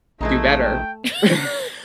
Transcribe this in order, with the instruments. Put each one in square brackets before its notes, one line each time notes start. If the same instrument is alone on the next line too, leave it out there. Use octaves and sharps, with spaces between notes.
[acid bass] A#1 [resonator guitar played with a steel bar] E3 G#3 D#4 [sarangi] A3
[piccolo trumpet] G5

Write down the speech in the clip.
Do better. Why